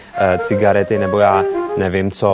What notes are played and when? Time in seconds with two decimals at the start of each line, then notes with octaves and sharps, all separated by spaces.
0.14 F5
0.38 A#4
0.50 C5
0.62 C5
0.78 D#5
0.93 C#5
1.18 D#5
1.32 G4
1.53 F4
1.68 G#4